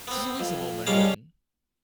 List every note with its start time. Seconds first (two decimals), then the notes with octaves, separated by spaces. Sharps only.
0.07 B3 C4
0.39 F2
0.87 C2 G3 G#3 C#4 F5 A5